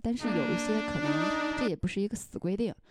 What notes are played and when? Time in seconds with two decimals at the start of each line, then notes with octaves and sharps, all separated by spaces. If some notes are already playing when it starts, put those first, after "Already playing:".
0.21 A#3 D4
1.02 D#4